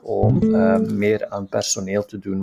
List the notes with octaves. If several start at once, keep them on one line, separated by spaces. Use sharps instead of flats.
A2
C3
F3
A3